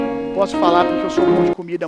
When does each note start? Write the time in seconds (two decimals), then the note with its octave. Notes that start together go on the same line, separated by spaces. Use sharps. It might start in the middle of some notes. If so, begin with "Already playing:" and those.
Already playing: A#3 C#4
0.54 D#4
0.67 F4
0.80 C4 D#4
1.17 C#4 F4
1.27 F3 G#3
1.38 F3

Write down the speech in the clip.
Posso falar porque eu sou bom de comida